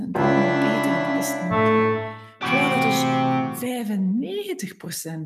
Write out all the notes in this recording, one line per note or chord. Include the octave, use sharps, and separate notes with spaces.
C#2 C#4 D4 E4
A2 A3
A2 C3 E3 C4 F#4 G4